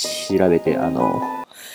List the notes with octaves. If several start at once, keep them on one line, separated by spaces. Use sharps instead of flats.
D#5
A#5
G#3
C4
D#5
B4
A5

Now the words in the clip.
調べて、あの、